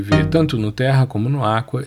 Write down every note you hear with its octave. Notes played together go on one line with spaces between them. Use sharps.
G1 F#2 D#3 D#5 F6